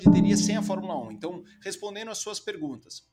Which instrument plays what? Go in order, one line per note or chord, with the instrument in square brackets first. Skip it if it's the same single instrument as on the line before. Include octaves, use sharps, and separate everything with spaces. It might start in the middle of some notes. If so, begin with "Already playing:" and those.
[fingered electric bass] F3 G#3 D4